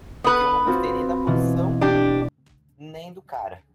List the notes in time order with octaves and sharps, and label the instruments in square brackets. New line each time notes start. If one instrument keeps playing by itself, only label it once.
[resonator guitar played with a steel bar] B3 B4 [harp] F#5
[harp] C4 F4 F#4
B2 E3 F4
[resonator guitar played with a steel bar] D4 G4